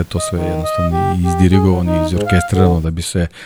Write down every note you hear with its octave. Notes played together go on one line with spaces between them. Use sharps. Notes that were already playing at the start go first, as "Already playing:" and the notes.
D#5
D#3
D#5
G4
G4
G#4
F#3
D#4
G#2
F5
D3